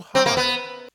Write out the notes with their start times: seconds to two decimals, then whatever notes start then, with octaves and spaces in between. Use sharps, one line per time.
0.15 C4
0.26 A#3
0.37 B3